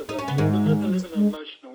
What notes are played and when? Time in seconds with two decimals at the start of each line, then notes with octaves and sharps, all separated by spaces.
0.09 D#4
0.19 C#4
0.28 C#3 B3
0.38 G#2 D#3 G#3
0.64 D#3
0.85 G#3
0.90 F#3
1.15 G#3